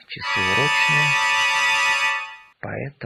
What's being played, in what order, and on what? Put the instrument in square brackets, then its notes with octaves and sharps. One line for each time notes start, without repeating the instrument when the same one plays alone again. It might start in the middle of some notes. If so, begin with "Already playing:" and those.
[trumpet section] G3 C#5 A5 B5 D6 D#6